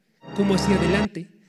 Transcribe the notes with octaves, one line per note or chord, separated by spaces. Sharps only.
D#2 C#3 E3 G3 A#5
E5